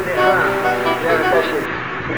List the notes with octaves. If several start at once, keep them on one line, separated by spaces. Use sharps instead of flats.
C3 D#4 F#4
G3
B2 D#4 F#4
B3 E4 G4
B2 F#4 A4
F#4
B2 E4 G4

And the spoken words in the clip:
الإحرام يغتسل.